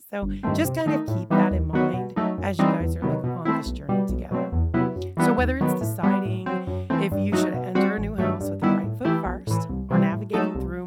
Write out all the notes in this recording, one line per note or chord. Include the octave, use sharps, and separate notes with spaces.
G1
G2 D#3 A3 C4
C3
D#3 A3 D#4
A2
E3 G3 B3 D#4
D#2
D#3 F#3 B3 F#4
B2
F#3 A3 D#4
F#2
E3 G3 C4 D#4
E2
C3 D#3 F#3 B3
B2
A3 C4 E4
B1
B2 G3
B1
B2 F#3 A3 C4
E2
C3 F#3 B3 E4
F#2
E3 G3 B3 E4
D#2
D#3 F#3 B3
A2
G3 B3
A2
F#3 C4
F#2
E3 A3 C4
G2
F#3 A3 D#4 F#4
B2
G3 C4 F#4
A1
G2 F#3 A3
G2
D#3 G3 B3 E4
A2
E3 A3 E4 G4
B1
A2 E3
C2
C3 E3 G3 C4
A2
F#3 A3 D#4 A4
C2